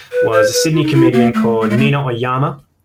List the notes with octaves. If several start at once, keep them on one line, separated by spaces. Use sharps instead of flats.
B4
C5
B4
F4
D#4
E4
A#3
A3
A3
G#3
A3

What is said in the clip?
was a Sydney comedian called Nina Oyama,